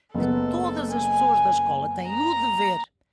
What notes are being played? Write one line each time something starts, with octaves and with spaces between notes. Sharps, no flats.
F#1 B3 A4
G#5
A#5